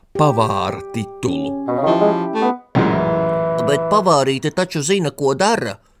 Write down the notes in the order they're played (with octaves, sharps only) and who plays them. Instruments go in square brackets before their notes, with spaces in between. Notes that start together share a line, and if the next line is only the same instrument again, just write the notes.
[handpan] G4
C#4
[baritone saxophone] F3 [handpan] E4 G4
[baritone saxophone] A3
[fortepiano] A1 F#2 A#2 G#3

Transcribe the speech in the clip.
pavāra titulu. Bet pavārīte taču zina, ko dara.